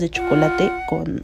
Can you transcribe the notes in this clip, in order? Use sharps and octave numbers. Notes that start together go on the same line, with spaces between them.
F4 F#5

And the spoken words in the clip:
de chocolate con,